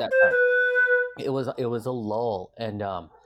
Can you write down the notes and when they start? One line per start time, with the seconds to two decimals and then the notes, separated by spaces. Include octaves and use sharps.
0.11 C5
0.31 B4